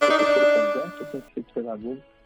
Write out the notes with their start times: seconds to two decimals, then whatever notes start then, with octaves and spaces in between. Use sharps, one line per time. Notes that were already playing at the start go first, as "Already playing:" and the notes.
0.01 D4
0.10 D#4
0.19 D4